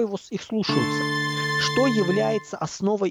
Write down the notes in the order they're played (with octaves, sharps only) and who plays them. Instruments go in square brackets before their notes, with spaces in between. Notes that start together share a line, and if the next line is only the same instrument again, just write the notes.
[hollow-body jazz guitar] D3 A3 [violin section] C6 A6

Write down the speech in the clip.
его, их слушаются? Что является основой